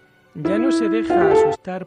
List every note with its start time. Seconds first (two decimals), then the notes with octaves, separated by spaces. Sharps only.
0.45 E4
1.10 F4
1.20 G4
1.31 A4